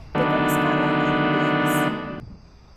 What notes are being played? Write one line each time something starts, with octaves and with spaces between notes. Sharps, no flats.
D3 D#3 F#3 A3 B3 D4